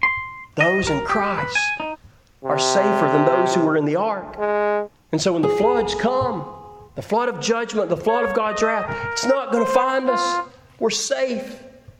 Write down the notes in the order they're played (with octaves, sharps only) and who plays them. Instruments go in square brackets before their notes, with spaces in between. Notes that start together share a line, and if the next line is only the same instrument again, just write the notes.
[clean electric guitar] C6
D#5
A#4
G4
B4
G#5
D#4
[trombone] C3
G#3
[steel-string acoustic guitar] G#4
[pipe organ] C#5
D#5
A#4
C5
F4